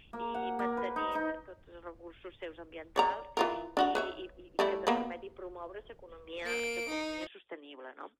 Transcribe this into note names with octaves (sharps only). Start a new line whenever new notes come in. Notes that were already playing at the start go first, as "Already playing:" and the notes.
A#3
F#5
A#3
B4
D#4
D#4
C#5 D5 A#5
E3 F4 A#4
D4 F#4 F#5
B4 C#5 E5
G3 A3 E4
A#3 B3
A#3 D7
D#4